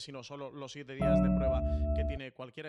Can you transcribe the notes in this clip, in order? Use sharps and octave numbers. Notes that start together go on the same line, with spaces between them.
B1 D3 F#3 E5
D2